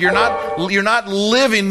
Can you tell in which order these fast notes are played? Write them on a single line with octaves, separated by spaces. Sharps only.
G5 D5 A#4 C#6 A4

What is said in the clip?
You're not, you're not living.